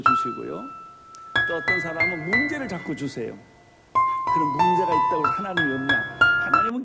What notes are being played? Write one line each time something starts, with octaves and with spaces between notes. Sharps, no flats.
E6
G#6
B6
C7
B6
C6
B5
A5
B5
E6
G#6
G#6
F6
E6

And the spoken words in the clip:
주시고요. 또 어떤 사람은 문제를 자꾸 주세요. 그런 문제가 있다고 해서 하나님이 없냐? 하나님은